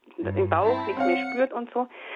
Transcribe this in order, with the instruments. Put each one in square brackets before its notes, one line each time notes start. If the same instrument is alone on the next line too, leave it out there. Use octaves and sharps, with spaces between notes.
[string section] G2
C4 E4 A5
[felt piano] C4 C#5 F5 [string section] F#5 C#7